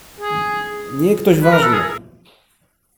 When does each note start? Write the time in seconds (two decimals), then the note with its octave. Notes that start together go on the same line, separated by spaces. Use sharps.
0.21 G#4
1.42 B4
1.53 A#4
1.63 A4
1.73 G#4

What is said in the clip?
Nie ktoś ważny,